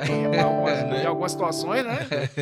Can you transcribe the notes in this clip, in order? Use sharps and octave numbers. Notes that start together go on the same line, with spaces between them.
D3 A3 D5
D5
G5
E5
D5
E5
G4
E4
G4
E4
G4